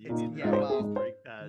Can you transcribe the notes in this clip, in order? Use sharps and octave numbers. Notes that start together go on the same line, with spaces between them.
A#2 A#3 D#4
G#2 G#3 D#4 F4
C5
G#4
G#2 G#3 D#4
C5